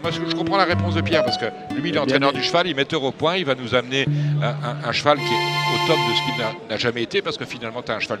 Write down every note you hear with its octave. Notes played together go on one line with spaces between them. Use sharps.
E3
G2
D#5
F#5
D4
F#4
D3
F4 A5 C6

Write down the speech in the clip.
Moi, je je comprends la réponse de Pierre parce que lui il est Eh entraîneur du cheval, il metteur au point, il va nous amener un, un- un cheval qui est au top de ce qu'il n'a jamais été parce que finalement tu as un cheval